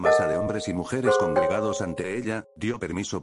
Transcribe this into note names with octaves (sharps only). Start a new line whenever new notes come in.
A4 A#4 D#5 F#5 A5
G#4 A4 C5 F#5 C6
C#5 G5 C6